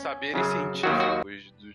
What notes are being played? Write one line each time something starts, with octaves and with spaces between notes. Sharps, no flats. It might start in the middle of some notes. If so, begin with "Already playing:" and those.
Already playing: C#4
F#2 C#3 F#3
D#2 D#3 F#3 F#4
F#4